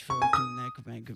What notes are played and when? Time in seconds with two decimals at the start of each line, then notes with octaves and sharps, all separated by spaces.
0.10 C#6
0.22 G#5
0.33 D#6